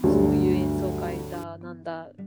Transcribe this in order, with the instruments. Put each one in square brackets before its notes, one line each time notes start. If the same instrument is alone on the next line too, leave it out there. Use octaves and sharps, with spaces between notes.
[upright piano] D2 G2 F#3